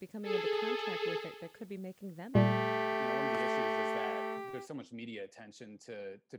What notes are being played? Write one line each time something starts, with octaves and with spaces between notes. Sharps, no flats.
G#4 A4
A#2 G3 A3 G4